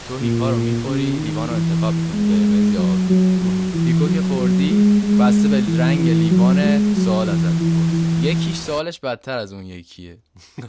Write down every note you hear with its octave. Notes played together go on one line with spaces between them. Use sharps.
A#2
C#3
D#3
E3
G#3
F#3
F#3
F#3
E3
F#3
F#3
G#3
G#3
E3
E3
F#3
G#3
F#3
E3
E3
E3